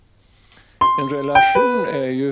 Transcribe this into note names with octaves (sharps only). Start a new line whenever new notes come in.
C6
G5
B4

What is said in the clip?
En relation är ju